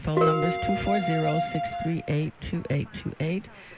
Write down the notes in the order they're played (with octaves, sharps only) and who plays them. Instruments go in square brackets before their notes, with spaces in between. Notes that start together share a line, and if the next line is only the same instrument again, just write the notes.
[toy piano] F#4 A#4 [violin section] F5